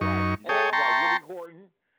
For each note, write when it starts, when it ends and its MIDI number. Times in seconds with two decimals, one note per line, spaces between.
0.01 0.35 42
0.01 0.35 63
0.01 0.35 85
0.49 0.70 68
0.49 0.70 69
0.49 0.70 73
0.49 0.70 79
0.49 0.70 87
0.73 1.17 79
0.73 1.17 81
0.73 1.17 82
0.73 1.17 84
0.73 1.17 85